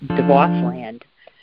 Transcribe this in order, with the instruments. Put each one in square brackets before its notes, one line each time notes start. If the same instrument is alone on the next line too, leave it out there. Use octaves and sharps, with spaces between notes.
[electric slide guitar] F3 D4 F4 A4